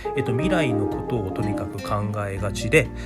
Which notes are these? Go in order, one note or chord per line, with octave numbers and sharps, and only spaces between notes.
G#4
G#4
G4
D#4
D#4
D#4
F4
G#4
G#4
G#4
F4
D#4
D4